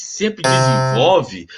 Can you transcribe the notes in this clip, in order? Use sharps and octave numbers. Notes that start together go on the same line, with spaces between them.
C3